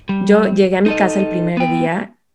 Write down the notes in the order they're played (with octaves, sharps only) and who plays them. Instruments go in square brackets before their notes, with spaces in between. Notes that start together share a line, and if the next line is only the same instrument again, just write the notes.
[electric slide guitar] G3
D#4 A4 D#5
B3 G5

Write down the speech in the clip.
Yo llegué a mi casa el primer día